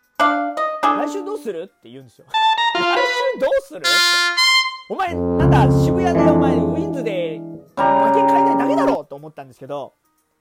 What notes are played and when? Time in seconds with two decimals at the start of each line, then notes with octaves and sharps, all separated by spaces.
0.20 D4 F5
0.57 D#5
0.83 D4 G#4 A4
2.34 A5
2.58 A#5
2.75 F4
2.97 B4
3.85 F4
4.37 C6
5.10 F2
5.40 C#2
6.15 E3 G#3 D4
7.77 C#3 G3 A#5